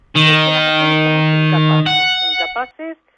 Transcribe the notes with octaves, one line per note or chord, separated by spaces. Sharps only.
D#3
F#5